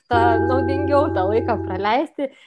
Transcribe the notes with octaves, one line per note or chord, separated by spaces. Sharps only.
F#2 E4 F#4 G4 G#5 G6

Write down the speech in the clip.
tą naudingiau tą laiką praleisti,